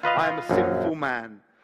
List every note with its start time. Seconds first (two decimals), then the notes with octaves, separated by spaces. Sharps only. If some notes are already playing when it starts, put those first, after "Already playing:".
0.03 F4 B4 D#5 F5
0.23 F4
0.49 A#1 F#2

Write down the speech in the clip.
I am a sinful man.